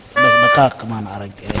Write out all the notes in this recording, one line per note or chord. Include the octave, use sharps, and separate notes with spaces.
D5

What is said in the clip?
dhaqdhaqaaq maana arag